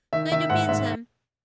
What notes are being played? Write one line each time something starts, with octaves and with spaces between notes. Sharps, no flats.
D#3 E5
D#3 E5
G#2 F#5
G#2 E5